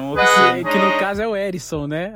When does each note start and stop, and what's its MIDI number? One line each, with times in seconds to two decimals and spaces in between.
0.17 0.48 68
0.17 0.48 71
0.17 0.48 75
0.17 0.48 78
0.65 1.01 56
0.65 1.01 62
0.65 1.01 63
0.65 1.01 68
0.65 1.01 73
0.65 1.01 75